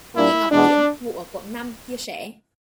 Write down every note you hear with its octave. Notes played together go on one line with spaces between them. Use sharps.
A#2 G3 A#3 D4 E4
E2 B2 G#3 B3 D4